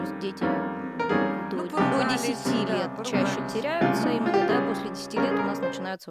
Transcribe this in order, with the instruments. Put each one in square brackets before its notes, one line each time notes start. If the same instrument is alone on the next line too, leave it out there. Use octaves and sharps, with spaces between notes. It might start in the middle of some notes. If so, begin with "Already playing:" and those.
Already playing: [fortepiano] F2 D#3 G3 A#3 C#4
F2 D#3 G3 A#3 C#4
A#4
F2 D#3 G3 A#3 C#4 G#4
C#2 C3 G3 G4
C#2 C3 G3
C#2 C3 G3
C#2 C3 G3 F4
D#4
F4
G4
F4
C#2 C#3 G3 C#4 G#4
C#2 C#3 G3 C#4 A#4
G#4
A#4
C5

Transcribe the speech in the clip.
есть дети до, ну, до 10 да, лет чаще теряются угу. именно, да, после 10 лет у нас начинаются